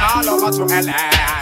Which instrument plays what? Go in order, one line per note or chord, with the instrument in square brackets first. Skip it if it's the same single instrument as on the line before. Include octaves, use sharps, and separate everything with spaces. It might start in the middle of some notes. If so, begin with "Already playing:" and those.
[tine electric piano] D4
F#4
G4
C#3
F#4
D4